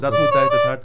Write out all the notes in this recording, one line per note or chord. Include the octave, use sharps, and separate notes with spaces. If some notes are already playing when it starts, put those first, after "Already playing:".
D5
C#5
D5